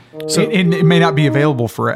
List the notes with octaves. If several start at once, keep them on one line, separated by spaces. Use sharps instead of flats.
D#3
G4
D#4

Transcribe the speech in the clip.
So- So, and it may not be available for.